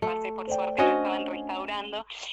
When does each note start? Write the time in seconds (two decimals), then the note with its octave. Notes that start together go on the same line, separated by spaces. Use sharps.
0.02 A3
0.47 C5 D5 G5
0.78 C#4 D4 F#4 C5 D#5 G#5